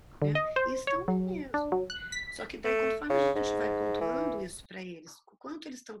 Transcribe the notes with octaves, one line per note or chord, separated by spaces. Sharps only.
D3
D#5
C5
C#5
F#3
D4
F#3
F#6
B6
A3
C#3
G#2
E3